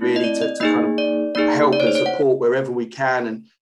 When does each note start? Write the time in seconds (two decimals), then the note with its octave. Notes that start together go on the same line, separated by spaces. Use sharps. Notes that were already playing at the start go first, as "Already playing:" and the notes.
Already playing: A3 C4 E4
0.16 D#5
0.24 D5
0.42 D#5
0.60 A#3 D#4 G#4 D#5
0.98 D5
1.35 A#3 D#4 G#4 D5
1.73 D5
1.80 C#5
1.87 C5
1.95 C#5
2.06 F#5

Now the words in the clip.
Really to to kind of help and support wherever we can, and